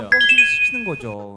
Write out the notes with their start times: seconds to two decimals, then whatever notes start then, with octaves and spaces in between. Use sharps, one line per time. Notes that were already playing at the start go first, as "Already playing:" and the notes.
0.12 G#6
0.21 G7
0.29 E7
0.38 D#7